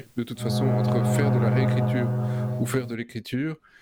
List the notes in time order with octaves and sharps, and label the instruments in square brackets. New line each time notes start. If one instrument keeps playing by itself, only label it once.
[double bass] G#2 B2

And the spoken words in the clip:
de toute façon, entre faire de la réécriture ou faire de l'écriture,